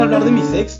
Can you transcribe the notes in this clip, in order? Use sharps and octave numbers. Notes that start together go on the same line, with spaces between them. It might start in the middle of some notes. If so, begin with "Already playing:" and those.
Already playing: D3 D4 D5
C#4 C#5
D3
A4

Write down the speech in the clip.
hablar de mi sex.